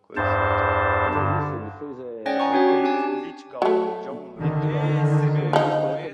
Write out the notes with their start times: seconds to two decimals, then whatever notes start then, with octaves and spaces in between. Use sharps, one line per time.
0.16 E2 G2 C5 A5
1.14 G2 D3
2.26 C#4 C#5 D5 F#5 G5 A#6
2.40 C#4 G#5 A#5 C#6
2.52 C#4 D4 F#4 C#5 G5
2.69 G4
2.83 C4 D4 G4 G#5 A5
3.62 F#3 A3
4.38 D3 D#3
5.53 F3 D#4